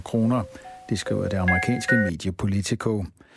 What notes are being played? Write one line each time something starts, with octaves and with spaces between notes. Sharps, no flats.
C5
F#5
C5
F#5 G#6 C7
C5 F#6 A#6